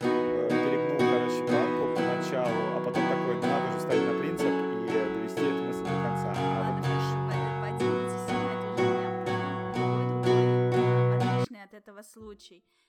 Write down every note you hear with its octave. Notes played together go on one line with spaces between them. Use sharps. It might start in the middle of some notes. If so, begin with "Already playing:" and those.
E3 B3 D#4 F#4
E3 B3 D#4 F#4
E3 B3 D#4 F#4
E3 B3 D#4 F#4
D#3 F#3 B3 E4
D#3 F#3 B3 E4
D#3 F#3 B3 E4
D#3 F#3 B3 E4
F#3 C#4 E4 A4
F#3 C#4 E4 A4
F#3 C#4 E4 A4
F#3 C#4 E4 A4
F#2 C#3 F#3
F#2 C#3 F#3
F#2 C#3 F#3
F#2 C#3 F#3
A2 F#3 B3 F#4
A2 F#3 B3 F#4
A2 F#3 B3 F#4
A2 F#3 B3 F#4
B2 F#3 B3 F#4
B2 F#3 B3 F#4
B2 F#3 B3 F#4
B2 F#3 B3 F#4